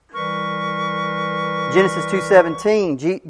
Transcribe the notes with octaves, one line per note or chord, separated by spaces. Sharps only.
C2 E3 G3 A#4 B4 C#6